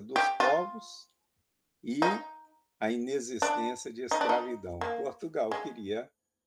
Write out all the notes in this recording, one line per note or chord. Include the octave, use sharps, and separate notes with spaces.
G4
F4
D#4
D4
D#4
D4
D#4
A#3
G#3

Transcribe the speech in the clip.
dos povos e a inexistência de escravidão. Portugal queria